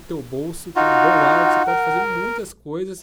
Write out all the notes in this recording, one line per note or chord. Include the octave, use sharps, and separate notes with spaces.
D#4 F4 F#4 F#5
A#4